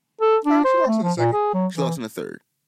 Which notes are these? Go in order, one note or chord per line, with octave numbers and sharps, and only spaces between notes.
A4
D4
C5
A3
F3
A#2
G#4
F#3
E3